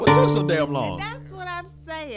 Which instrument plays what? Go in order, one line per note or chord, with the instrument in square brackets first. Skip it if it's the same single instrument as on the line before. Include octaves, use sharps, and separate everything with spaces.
[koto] D3 A#4 D5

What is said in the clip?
What took so damn long? That's what I'm saying.